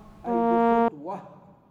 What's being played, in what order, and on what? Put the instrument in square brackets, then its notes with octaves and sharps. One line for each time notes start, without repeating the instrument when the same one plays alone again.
[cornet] A#3